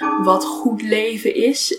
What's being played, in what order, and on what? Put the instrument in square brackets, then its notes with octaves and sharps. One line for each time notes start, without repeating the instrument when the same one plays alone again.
[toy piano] C#4 D#4 G#4 A5 D6 D#6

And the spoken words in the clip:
wat goed leven is.